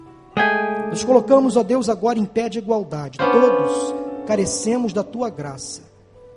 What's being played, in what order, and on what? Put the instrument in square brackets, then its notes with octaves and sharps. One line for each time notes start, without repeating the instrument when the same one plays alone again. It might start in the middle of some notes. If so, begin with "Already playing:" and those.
[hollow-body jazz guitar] G#3 A3 [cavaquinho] G#4 G5 G#5
[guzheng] B3 C#4 D4 F4 C5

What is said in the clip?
Nos colocamos, ó Deus, agora em pé de igualdade. Todos carecemos da tua graça.